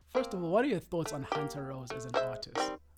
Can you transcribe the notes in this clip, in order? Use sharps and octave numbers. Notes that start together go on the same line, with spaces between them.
A#3 C4
A3
A#3 G4
A3
G#3 C5 E5
D#3 G3 C4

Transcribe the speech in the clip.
First of all, what are your thoughts on Hunter Rose as an artist?